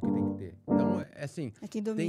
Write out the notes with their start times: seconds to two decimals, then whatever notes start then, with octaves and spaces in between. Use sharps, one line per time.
0.02 G2 D3 G3 A#3 D4
0.67 G2 D3 G3 A#3 D4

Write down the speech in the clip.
que tem que ter. Então, é assim, É quem domina.